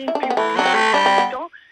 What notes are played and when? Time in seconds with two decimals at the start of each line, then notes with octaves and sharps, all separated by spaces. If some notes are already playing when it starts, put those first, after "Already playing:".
0.08 E4
0.15 D4
0.23 C4
0.30 B3
0.37 E3 A3
0.56 F#3 D4
0.66 C4
0.74 A3
0.93 G3 D4
1.06 C4
1.18 B3